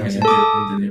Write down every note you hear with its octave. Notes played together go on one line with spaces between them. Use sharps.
A4 A5 D6 D#6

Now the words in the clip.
¿En qué sentido? No entendí.